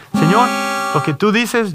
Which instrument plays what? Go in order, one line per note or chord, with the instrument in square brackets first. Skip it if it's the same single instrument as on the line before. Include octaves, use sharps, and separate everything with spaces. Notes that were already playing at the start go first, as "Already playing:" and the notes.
[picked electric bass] G#3 C4 [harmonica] C#4 G4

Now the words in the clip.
Señor, lo que tú dices,